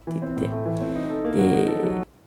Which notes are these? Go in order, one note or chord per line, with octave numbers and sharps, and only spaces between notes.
E3
C4
A2
A3
E3
C4
D#4
A4
A#3
F#4
D#4
A4
F#3